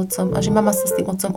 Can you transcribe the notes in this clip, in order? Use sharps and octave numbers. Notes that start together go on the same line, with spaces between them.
B4
D2 C3 E3 A4
C5
A4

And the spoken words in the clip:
otcom a že mama sa s tým otcom